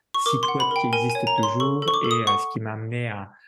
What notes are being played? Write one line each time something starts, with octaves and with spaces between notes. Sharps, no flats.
C#6
A#4 D6
C6
F#5
B5
A#4 G5
A#4 G#5
G#5
C#5
A#5
C#5
C6
A4 C#6
A4
C#6
D6
A4
D#6
F#5 C#6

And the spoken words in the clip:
site web qui existe toujours, et euh, ce qui m'a amené à,